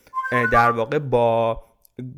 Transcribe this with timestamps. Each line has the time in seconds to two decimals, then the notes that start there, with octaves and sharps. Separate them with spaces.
0.14 C6
0.23 G6
0.33 C6
0.43 F#6
0.52 D6